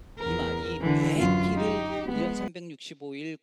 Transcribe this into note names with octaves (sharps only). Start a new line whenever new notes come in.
E2 A#4
D3 E3
F#2 F4
D#4 G4
G#3 B3